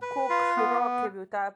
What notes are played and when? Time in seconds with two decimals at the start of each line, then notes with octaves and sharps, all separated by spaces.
0.02 B4
0.30 F4
0.57 B3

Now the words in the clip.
kako širok je bil ta